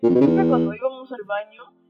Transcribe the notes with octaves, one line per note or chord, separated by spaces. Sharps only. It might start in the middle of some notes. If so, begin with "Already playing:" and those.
A#2
F2
B2
C#3
E2